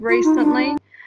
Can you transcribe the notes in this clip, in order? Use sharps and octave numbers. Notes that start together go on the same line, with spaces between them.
F4
D#4
D4